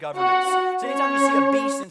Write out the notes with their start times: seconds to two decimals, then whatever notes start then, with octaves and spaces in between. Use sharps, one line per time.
0.16 F#4 F#5
0.85 C#4 C#5